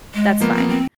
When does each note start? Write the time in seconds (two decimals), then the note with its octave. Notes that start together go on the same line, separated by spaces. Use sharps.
0.14 G#3
0.40 F3 A#3 B3
0.56 C4
0.69 C4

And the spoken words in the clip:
that's fine.